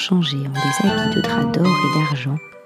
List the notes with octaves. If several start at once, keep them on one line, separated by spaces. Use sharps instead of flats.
G5 C6 G#6
B1 E2 G#2 A3 A5 F#6
A#3
D3 F#3 C6 D#6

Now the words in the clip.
changés en des habits de drap d'or et d'argent